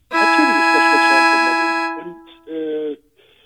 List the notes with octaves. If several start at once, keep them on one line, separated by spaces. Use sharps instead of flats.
E4 G#5